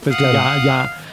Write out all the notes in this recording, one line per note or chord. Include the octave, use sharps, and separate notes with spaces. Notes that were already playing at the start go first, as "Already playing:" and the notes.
F5 F#5 D#6